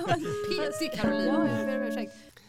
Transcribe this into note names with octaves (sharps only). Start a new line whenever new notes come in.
G#4
D#5
A3 D4 C#5